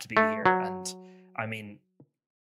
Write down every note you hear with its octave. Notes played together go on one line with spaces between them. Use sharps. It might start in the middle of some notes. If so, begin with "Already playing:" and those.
A3
F#3